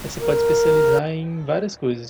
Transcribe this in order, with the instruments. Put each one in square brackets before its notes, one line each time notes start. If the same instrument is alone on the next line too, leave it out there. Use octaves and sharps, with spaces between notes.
[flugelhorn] A#4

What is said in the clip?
Aí você pode especializar em várias coisas.